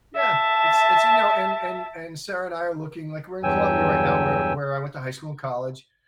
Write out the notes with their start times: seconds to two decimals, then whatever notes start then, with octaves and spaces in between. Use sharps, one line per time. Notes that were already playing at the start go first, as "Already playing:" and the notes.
0.16 E5 A5
3.43 E2 G2 F#3 G5 G#5 E6